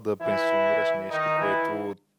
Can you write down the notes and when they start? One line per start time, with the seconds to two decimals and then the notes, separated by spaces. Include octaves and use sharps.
0.21 E3 E4
1.09 D#3 D#4
1.38 E3 E4